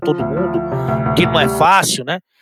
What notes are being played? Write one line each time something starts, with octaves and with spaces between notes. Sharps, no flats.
F3
D2
F3
F3
C3
D2
D2
D2
G3